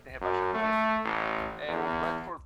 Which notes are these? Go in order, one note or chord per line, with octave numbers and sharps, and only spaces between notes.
F#2
A3
A1
E2